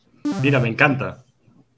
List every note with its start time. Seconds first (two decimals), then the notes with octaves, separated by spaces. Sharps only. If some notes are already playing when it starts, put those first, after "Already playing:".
0.25 D4
0.32 G3
0.39 C3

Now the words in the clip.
Mira, me encanta.